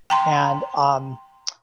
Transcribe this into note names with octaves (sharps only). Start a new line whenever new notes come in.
G5 A#5 C6